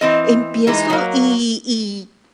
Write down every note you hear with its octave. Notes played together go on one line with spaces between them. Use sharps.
E3 C4 D#5
E3 G#3 D#4
F#3 A#3